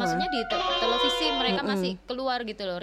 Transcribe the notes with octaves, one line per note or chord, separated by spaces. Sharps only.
F#5
F#5
F5
F4 D#5
F#4
C#5
F4
B4
B4
A#4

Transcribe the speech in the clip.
maksudnya di tel- televisi mereka masih keluar gitu loh.